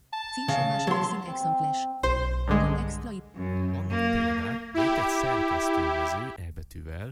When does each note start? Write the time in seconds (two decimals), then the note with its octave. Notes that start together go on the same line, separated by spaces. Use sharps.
0.13 A5
0.48 C#3
0.87 F#3 C6
1.28 C4
2.03 B1 C5
2.48 G2 D3 G#3
3.36 F#2
3.90 A#3
4.74 E4 G4